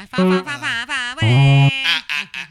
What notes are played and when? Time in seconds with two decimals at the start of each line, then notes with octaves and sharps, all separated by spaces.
0.18 F#3
1.22 A2
1.29 B2
1.36 C#3